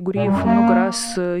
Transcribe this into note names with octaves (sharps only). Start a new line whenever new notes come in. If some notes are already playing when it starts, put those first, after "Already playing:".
A#2
G3
F#2
A#3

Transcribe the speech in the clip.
Гуриев много раз э,